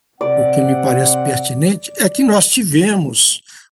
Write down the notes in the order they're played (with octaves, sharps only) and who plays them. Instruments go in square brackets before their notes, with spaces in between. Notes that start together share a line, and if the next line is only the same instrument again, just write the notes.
[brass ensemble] C3 C4 F#5 [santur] D5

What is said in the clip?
o que me parece pertinente, é que nós tivemos